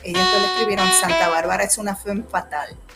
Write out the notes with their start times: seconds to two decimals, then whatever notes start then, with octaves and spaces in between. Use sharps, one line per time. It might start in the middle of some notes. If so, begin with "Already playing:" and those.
0.15 F#4
0.78 F#4
1.09 E4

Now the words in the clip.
Ellas dos la escribieron Santa Bárbara es una fe fatal.